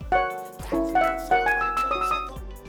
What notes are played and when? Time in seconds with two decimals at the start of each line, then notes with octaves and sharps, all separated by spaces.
0.12 F#4 A#4 C#5 F#5
0.72 C#4 E4 A#4 C#5
0.95 F#5
1.01 E5
1.31 F#4 A#4 C#5 F#5
1.46 G#5
1.61 E6
1.77 E6
1.91 F#4 C#5 D#6
2.01 E6
2.11 D#6